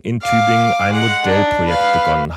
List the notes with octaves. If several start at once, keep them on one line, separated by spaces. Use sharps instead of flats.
F5 D6
G#3 F#5
D4 D#4
B4 F5